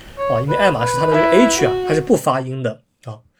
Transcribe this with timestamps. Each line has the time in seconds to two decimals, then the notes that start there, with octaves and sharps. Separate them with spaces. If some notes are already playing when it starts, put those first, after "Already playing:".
0.19 C#5
0.49 B4
0.79 B4
1.11 E4
1.56 F#4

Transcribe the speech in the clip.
啊，因为爱马仕它的这个 H 啊，它是不发音的啊。